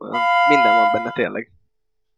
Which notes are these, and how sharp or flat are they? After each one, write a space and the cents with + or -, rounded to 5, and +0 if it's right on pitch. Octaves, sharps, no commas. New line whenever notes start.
F5 +0 B5 +20